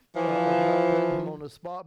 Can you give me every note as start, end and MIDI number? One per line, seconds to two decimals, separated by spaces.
0.16 1.36 52
0.16 1.36 53